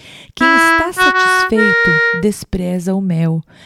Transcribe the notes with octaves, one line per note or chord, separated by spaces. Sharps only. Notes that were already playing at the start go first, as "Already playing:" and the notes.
E4
F#4
F#4
A#4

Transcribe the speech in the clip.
Quem está satisfeito despreza o mel,